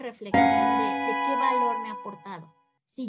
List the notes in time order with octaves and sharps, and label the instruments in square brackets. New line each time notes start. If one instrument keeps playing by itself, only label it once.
[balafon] C#4 [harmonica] B4 G#5 B5 [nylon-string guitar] F5 F#5